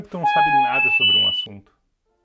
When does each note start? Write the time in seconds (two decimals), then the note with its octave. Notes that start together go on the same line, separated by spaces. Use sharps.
0.23 G#5
0.73 E7
1.01 F#7